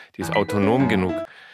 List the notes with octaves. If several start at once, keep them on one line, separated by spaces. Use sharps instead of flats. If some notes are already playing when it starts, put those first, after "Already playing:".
E2
B6
B4
C#4
F#2
A#3
E4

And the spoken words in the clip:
die ist autonom genug,